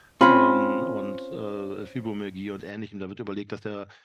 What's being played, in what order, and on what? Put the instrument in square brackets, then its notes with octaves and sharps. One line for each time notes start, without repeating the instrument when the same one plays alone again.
[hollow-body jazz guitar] C4 C#4 [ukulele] F4 B5